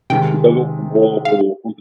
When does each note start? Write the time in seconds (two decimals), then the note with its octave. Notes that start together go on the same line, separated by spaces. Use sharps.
0.10 C3 D#3 G#3 G5
1.25 F5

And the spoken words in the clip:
Então vou, vou,